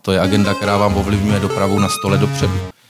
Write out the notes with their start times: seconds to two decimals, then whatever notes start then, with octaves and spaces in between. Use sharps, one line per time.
0.24 C#4
0.44 C5
0.64 G#4
0.90 E2
1.07 G2
1.29 C3
1.50 A4
1.78 D#6
2.08 C#3
2.41 F#2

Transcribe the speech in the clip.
To je agenda, která vám ovlivňuje dopravu na stole dopředu.